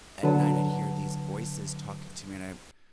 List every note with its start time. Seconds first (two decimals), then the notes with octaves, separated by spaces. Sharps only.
0.23 D3 F#3 B4 F#5 A5